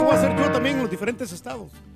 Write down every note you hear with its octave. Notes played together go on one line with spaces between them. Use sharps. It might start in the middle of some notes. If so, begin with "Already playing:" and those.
Already playing: D#4
F#2
D#3